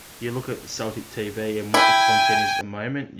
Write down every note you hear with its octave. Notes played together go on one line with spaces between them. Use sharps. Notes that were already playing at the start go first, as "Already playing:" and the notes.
E4 G5 G#5